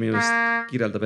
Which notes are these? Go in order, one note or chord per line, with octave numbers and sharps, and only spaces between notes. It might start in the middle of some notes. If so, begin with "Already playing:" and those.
A#3